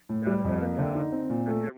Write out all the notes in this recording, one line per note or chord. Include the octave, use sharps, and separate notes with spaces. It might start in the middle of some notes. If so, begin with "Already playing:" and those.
A2
G3
F2
A#3
D3
D#4
C4
A#2
A3